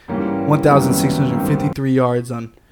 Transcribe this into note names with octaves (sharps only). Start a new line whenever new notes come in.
G#2 E3 G3 A#3 C#4
F#1 F#2 D#3 G3 B3
G#2 D#3 G3 C4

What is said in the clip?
1,653 yards on